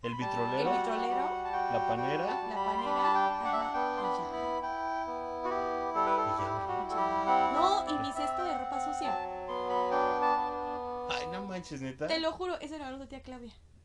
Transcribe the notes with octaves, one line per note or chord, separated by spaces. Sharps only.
C6
B5
G3 A5
F#4 F#5
G3 F#5
A5
F#4 G5
G3 G5
A5
G3
B5
C6
D4 B5
A5
G5
D4
F#5
E5
F#5
B3 G5
C6
B5
E4
B5
E4 G5
B3
F#4
E4 G4
G3 A4
B4
A4
G3 G4
F#4
E4
A4
G4
C4 F#5
E5
C4
D5
C4 E5
G5
F#5
C4
F#5
F#3 A5
B3 C6
B5
D4 G5
A5
B3